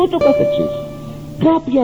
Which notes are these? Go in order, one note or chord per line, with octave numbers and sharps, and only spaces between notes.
D5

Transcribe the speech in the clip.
ούτω καθεξής. Κάποια